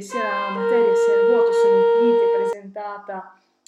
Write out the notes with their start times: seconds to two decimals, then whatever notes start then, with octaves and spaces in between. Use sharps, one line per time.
0.12 C5
0.58 A#4
1.51 A#4